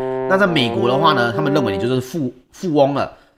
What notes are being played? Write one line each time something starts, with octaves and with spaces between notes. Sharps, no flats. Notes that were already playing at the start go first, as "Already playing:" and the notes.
Already playing: C3
A#2
G3
G3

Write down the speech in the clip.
那在美国的话呢，他们认为你就是富富翁了，